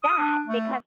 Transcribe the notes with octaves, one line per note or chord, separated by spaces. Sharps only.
D#6
D4
A3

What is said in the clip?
that because